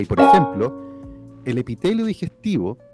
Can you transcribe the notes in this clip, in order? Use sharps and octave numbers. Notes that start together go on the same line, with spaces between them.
C#4 A#4 E5 F#5 G#5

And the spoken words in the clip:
Y por ejemplo, el epitelio digestivo